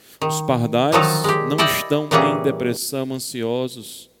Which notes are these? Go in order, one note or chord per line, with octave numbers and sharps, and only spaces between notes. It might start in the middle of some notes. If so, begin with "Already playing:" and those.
D#3
D3 D#3 F3 F#3 D#4 A4
G#3 G4
E4 A4 D5 D#5 G5
A#2 E3 G3 A#3 C#4 G#4